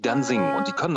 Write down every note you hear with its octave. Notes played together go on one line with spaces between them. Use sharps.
C#4
C#4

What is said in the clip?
dann singen und die können